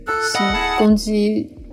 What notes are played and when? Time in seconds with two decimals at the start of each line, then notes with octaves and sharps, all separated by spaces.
0.07 A4 F#6
0.35 D#5 F#5 B5
0.54 E4 G#4 G#5 A5